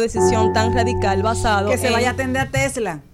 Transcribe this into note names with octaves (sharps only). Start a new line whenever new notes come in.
F#2 F#4 A5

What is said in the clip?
decisión tan radical basado Que se en- vaya a atender a Tesla.